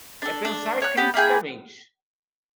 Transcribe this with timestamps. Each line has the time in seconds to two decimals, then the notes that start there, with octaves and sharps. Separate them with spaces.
0.22 D4 A4
0.45 D4
0.82 C#5 F#6
0.97 B3 G4
1.14 A#3 E4 G#4 G5